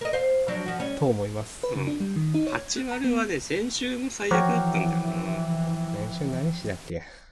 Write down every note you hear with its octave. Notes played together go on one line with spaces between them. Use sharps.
A#4 D#5
C5 F5
F3 F#3 D4
F3 F#4
G3 C#4
B4
C#3
D4
G3
D#3
D#4
C#5
G#6
F#6
A#5
B3
E3 F3 F#4 A#4 C#5 G5 D6